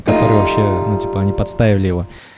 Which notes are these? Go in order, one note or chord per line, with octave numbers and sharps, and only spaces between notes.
F3 G3 A3 D#4 F4